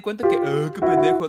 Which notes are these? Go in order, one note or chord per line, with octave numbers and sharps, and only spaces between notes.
F4 G4
E4 F#4
E4 F#4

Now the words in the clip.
cuenta que, ah, qué pendejo,